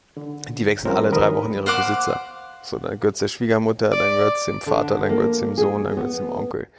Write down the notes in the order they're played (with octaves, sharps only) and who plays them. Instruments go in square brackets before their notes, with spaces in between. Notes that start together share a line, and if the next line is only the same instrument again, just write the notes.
[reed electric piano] D3
F3 G3 C4 C#4 A#4 C5
D#2 D#3 F#3 A#4 B5 D#6
[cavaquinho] C5 F5 F#5 D6
[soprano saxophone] D5
[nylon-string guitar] D3
A#3
G#4
B3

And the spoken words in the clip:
die wechseln alle drei Wochen ihre Besitzer. So, dann gehört's der Schwiegermutter, dann gehört's dem Vater, dann gehört's dem Sohn, dann gehört's dem Onkel.